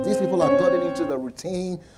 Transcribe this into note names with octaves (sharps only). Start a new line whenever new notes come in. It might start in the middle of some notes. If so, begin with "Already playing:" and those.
Already playing: C4 C5
C#4 C#5